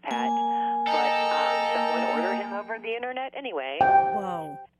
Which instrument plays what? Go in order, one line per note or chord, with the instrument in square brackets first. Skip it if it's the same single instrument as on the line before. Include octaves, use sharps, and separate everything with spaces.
[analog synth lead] A#3 [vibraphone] G#5
[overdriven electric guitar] A4 [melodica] D#5 G5 A#5
[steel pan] G5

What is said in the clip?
pet, but um, someone ordered him over the internet anyway. Whoa.